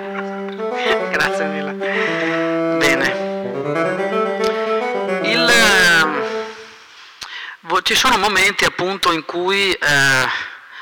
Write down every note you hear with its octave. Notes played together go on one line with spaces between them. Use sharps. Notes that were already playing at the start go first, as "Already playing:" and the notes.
Already playing: G3
A3
B3
A3
F#3
G3
G3
A3
E3
E3
F#3
G3
B2
C#3
D3
E3
F#3
G3
A3
G3
A3
A3
A3
B3
G3
F#3
E3
E3
F#3
A3
G3
B3
A3
A3